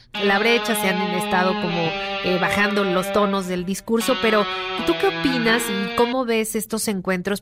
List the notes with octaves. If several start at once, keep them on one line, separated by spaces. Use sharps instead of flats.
G#3
G3
F#3
E3
A#3